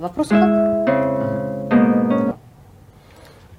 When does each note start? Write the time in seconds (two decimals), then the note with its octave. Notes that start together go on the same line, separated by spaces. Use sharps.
0.30 G#3 E4 E5
0.87 C#3 C4
1.71 G#2 B2 A#3
2.10 C#4